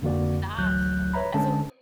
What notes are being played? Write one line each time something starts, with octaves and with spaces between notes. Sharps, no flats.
F2 D3 A#3 F#4 D5
A1 D2 F#3 F#6 G6
B4 C#5 E5 A#5 B5
D3 G#3 C#4 A5